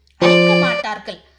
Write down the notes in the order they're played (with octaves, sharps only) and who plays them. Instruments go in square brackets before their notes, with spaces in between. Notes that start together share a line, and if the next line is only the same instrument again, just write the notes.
[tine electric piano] F3 [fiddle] D5